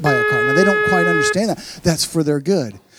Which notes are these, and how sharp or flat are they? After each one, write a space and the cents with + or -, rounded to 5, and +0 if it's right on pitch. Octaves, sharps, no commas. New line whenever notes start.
G#4 +30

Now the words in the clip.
by a car. Now, they don't quite understand that. That's for their good.